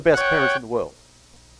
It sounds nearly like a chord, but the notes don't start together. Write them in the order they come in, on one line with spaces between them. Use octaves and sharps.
F#5 C#5 G5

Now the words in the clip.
best parents in the world.